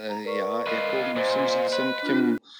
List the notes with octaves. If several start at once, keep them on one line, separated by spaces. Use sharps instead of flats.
A#5
A#4 B4 D5 C#6
F4 B4 D#5
A#2 C5
B4
D4 F4